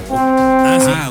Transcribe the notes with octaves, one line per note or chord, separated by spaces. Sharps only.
C4